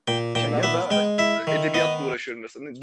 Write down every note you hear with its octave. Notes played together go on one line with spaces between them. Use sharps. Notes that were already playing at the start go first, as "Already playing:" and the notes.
A#2 G5
A#2 G5
B3 E5
G#3 G5
E4 E5
D#3
B3 D#5